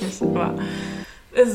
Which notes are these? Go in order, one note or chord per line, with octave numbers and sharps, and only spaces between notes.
G2 E3 G3 A#3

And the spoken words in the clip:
nicht, aber es